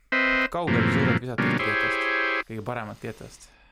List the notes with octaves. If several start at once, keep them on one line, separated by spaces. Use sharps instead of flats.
C4 B4 C5 D#5 E5
F#2 A2 C3 E3 F3 A#3
B2 D3 F3 G3 A#3 C#4
E4 G4 G#4 C5 C#5